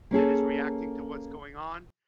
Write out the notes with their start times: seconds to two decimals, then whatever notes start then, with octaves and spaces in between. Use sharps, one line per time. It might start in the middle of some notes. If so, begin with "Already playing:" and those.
0.11 A#3 C#4 G#4 A4